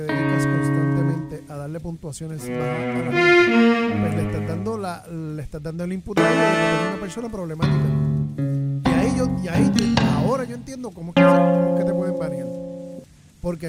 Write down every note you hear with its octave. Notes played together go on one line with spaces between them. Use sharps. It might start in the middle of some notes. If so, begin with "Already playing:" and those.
C#3 D#4
B2
F4
A#3
G#2
E3 A3 D4
D2 G#2 C3
C#3
F#1 B1 B2 C4
E1 C3 G3 C#4
G1 G#2 A#3
D2 C3 F3 A3
F3 C#4